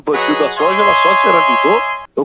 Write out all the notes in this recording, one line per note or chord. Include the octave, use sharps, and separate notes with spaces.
F#3 G#4 B4 C#5 D#5 F#5
C#5 D#5 E5 G#5 C6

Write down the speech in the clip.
o plantio da soja, ela só se realizou no